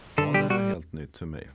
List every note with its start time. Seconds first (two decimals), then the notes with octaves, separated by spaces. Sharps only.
0.18 D3 A4
0.34 G3 G4
0.50 G3 F#4